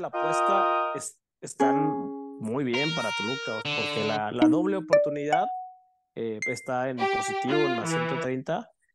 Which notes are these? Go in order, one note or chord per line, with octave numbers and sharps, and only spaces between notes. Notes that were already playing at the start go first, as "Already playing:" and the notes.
F4 A#4 D#5 G5 D#6
C#4 G#4
A#4
D3
D#4
D5
F#5
C7
G4
F4
E3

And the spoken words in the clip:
la apuesta es, están muy bien para Toluca, porque la, la doble oportunidad eh, está en positivo en más 130